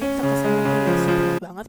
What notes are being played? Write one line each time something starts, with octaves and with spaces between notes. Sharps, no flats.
C#4
C#3
G#3
C#3
F3
F3